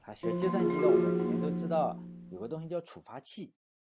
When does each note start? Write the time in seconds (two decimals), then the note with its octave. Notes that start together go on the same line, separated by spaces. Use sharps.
0.23 F3 F4
0.42 A#3 D#4 F4
0.60 F3 G#4
0.70 F4
0.79 D#4 F#4
0.82 A#3
0.89 G#4
0.97 F3
1.15 A#3 D#4
1.34 F3